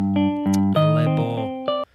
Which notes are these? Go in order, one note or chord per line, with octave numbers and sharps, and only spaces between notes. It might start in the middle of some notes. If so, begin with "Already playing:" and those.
Already playing: G2
D4
G2
D#3 D#5
C4
C4
D5